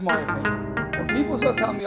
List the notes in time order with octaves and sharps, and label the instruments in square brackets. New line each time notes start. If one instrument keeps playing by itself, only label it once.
[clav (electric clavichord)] A#3
[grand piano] G#1 [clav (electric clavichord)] G#3
[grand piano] G#2 [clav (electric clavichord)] F3
[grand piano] C2 [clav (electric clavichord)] G#3
[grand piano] C2
[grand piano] D#3 [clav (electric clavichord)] A#3
[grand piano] D#2 [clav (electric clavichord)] D#4
[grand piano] G#3 [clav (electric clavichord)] F4
[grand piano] A#2
[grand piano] D#3 [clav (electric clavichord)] G#4
[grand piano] C3 [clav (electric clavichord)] F4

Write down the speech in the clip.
my opinion. When people start telling me,